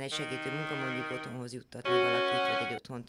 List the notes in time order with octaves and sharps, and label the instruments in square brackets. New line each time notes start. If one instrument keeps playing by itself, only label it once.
[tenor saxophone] D#3
[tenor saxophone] C#4 [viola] F#4
[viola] F#5